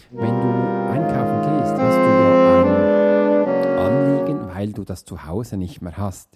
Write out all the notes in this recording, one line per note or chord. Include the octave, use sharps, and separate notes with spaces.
B2 G3 C4 F4 A#4
G#2 D#3 G#3 C#4 F4
F3 G#3 C4
G#3 B3 D4
C#3 F#3 A#3 C#4